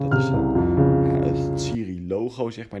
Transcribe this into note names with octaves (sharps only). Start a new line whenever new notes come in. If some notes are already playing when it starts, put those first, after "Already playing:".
Already playing: C#3
C3 F6
C2
F2
C#3